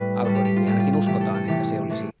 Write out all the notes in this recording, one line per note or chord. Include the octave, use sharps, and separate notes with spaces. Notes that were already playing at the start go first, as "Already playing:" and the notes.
Already playing: A2 G3 B4
A2 G3 A4
G4
G4
F4
A2 G3 G4
F4
F4
C3 E3 A3 G4
A4
A4
C3 E3 A3 G4
C3 E3 A3